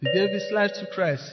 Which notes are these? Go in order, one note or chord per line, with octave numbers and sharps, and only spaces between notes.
B4 C#5 D5 A#6 F7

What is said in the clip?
he gave his life to Christ.